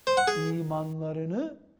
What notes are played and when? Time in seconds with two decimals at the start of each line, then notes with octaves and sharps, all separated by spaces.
0.07 C5
0.17 F#5
0.28 G#4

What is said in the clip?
imanlarını